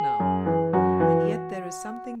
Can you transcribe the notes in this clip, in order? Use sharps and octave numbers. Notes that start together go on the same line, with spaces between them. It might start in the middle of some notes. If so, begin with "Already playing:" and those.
Already playing: G#4
F#2
E3
F#2 F#4
E3